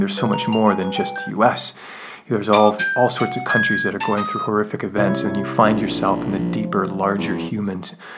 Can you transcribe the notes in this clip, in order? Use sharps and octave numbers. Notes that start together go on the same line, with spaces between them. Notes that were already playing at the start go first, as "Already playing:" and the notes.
B4
A#5
F7
G#5
B4
G5
G6
D6
G6
F#5
G#6
A5
D#6
C3 E4 C#5
A#1
F3
E2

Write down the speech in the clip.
there's so much more than just the U.S. There's all all sorts of countries that are going through horrific events, and then you find yourself in the deeper, larger human